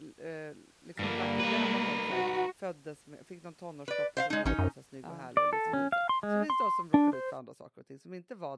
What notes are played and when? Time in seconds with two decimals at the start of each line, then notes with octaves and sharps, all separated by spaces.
0.99 G2 D3 G3 A#3
1.40 D#4 B4
2.12 F#4
3.88 B4 D5
4.17 C5 E5 F5
4.30 G#3 D#4
4.46 A1 C#4 D#4
4.59 F#2
5.37 D5
5.53 A4
5.73 C#4
5.92 F5
6.09 C6
6.23 G#3
6.50 C6
6.94 D4
7.13 C5